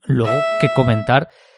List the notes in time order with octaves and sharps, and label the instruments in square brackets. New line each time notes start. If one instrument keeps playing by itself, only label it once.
[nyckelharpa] E5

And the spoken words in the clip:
Luego que comentar